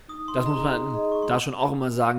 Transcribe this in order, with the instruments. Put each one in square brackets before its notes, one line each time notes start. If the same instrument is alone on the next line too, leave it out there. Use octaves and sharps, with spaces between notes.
[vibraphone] D#4 [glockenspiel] D#6
[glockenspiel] C6
[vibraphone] G#4 D#5
[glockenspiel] A#5
[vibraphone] D#4
G#4 D#5
[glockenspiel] C#6
[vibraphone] G#3 [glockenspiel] C6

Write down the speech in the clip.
das muss man da schon auch immer sagen.